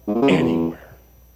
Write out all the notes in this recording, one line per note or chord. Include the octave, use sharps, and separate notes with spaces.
G#2
A#2
C#3
F#2
E2